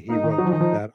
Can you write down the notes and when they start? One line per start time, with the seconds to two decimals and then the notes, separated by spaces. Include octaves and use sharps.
0.09 A#3 D#4
0.24 D#3
0.31 D#4
0.38 F#3
0.45 F3
0.52 D#3 D#4
0.61 F3